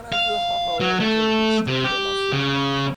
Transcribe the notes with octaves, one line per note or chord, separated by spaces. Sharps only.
F5
F#3
A3
C3
G4
C#3